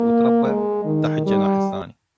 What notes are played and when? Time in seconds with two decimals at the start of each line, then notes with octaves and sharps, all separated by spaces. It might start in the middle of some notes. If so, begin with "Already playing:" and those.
Already playing: A#3
0.44 G#3
0.85 D#3
1.26 G3